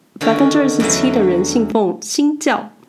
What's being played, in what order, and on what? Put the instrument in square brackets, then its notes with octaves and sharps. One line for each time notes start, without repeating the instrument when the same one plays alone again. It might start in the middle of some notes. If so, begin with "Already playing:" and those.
[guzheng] D3 D#3 C#4
E2 D3 E3 F#3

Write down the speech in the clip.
百分之二十七的人信奉新教。